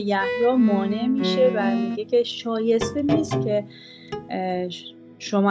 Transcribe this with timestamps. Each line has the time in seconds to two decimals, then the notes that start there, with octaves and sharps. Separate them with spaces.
0.20 B4
0.55 A3
1.19 F#3
1.59 A#3
2.81 C#2 F#2 A#4 C5 A5 D6
3.09 A1 D2 G2 B2 G#3 A3
3.31 D2 C3 G5 C6
4.12 G#4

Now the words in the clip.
یحیی مانع میشه و میگه که شایسته نیست که شما